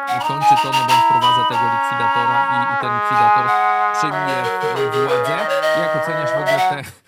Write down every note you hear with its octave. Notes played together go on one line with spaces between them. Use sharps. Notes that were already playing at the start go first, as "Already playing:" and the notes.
Already playing: C#4
F#5
B5
D#4 A#5
G#5
A#5
A#5
E4 A#5
D#4 B5
C#4 A#5
G#3
G#5
F#5
F#3 E5
C#5
A#4
A#4
D#3 G#4
G#4
C#3 B4
E5
D#3 D#5
C#5
D#5
E3
F#3
E5
F#5